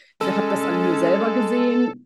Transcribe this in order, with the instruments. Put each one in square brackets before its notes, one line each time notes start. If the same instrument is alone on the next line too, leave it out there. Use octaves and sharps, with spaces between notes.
[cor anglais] G#3 [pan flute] C#4 [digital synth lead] A4